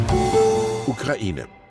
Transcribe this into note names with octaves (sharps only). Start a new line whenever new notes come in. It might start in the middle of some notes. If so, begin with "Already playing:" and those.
Already playing: A#2
A3 F#4
A#2 A4
A#2